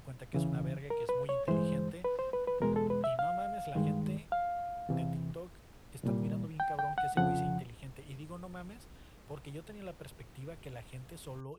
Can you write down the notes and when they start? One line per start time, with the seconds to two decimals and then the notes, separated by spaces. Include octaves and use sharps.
0.33 E2 C#3 E3
0.90 A#4
1.09 B4
1.29 C#5
1.47 G2 E3 G#3 C5
2.05 B4
2.19 C5
2.33 B4
2.47 B4
2.61 E2 B2 G#3 A#4
2.76 A4
2.90 B4
3.04 E5
3.19 F5
3.75 G2 D#3 G#3
4.32 F5
4.89 E2 C3 E3
6.03 C2 A#2 G3
6.60 G5
6.79 G5
6.98 F#5
7.17 F2 C#3 F3 F#5